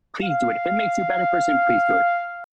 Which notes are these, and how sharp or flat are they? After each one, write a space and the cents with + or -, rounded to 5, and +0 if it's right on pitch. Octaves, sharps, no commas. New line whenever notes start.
F5 -5